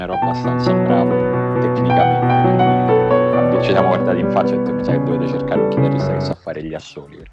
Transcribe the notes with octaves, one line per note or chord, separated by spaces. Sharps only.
G5
B2 A5
B2
F#3
B3
B3
B2
B2
B2
G5
B2 F#5
B2
G5
F#3
F#5
B2
B3 A4
B3 C#5
B2 D5
B2 C#5
G3 C#5
B3
G3
B3
B3
C#3
B3
B3
G3 A4
C#3
F#2